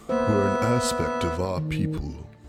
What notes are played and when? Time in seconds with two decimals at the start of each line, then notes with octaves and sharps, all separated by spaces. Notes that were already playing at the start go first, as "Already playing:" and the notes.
0.09 A#3 B3 C5 E5
1.57 D#3